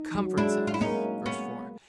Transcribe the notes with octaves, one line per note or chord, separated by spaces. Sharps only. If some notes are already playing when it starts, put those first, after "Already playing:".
Already playing: D#4
F#3
G#3 D4 E4
F4
E4
A#3 C#4 D#4
B3 C#4